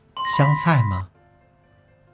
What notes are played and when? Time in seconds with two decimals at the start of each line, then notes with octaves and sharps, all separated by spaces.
0.17 C6
0.25 A#6
0.33 B5
0.42 B6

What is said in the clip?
香菜吗？”